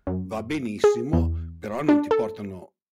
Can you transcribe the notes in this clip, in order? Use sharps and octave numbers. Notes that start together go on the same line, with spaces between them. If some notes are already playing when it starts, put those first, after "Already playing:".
F#2
G#4
E2
D4
A4